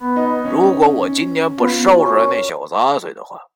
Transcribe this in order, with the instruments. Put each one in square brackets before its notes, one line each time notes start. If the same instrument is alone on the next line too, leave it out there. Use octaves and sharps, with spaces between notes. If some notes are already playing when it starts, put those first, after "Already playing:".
Already playing: [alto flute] B3
[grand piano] D#4
C#4
C#4
[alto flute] B3 [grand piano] F4
[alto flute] B3
[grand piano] F#4
[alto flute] C#4
[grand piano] A#4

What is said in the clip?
如果我今天不收拾了那小杂碎的话，